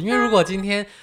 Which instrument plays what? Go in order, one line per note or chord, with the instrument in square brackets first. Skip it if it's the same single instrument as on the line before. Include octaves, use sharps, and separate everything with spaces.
[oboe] G#4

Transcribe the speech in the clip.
因为如果今天